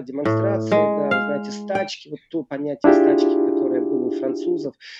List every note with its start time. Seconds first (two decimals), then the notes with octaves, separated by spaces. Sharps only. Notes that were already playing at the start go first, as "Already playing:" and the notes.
0.25 A2
0.72 G#3
1.11 F5
1.75 G5
2.84 D4 E4 F4 G4 G#4